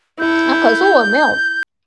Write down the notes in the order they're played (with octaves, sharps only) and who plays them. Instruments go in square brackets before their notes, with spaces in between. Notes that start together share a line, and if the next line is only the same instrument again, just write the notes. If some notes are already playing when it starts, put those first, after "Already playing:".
[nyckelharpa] E4 [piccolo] G6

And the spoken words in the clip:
啊，可是我没有